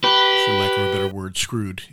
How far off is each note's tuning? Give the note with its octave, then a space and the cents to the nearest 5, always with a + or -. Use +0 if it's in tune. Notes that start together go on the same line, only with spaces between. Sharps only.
G4 -20 B4 +0